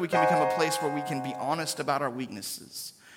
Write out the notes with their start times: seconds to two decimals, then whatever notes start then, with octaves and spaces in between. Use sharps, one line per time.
0.13 C5 D#5 F#5 G#5 A#5 C#6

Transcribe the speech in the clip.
we can become a place where we can be honest about our weaknesses